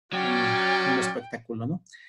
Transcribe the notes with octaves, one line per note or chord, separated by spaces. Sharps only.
F#3 C#4 F4 D5 G5